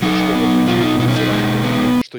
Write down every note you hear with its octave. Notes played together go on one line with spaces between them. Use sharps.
F#3 D#4
B3
B2 F4
D#4
B2 D#4
C#4
D#4
G#3
B3